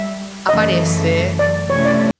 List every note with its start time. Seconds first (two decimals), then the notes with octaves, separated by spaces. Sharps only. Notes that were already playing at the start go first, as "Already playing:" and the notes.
Already playing: G3 E5
0.49 F#2 C#3 E3 A3 D#5
1.39 D5
1.70 C3 E3 A3 C#4 E4 C#5
1.85 D5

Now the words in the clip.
aparece